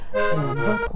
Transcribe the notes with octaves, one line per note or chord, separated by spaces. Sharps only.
G#3 C5
A#2 G#4
A#2 A#4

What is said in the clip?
euh, votre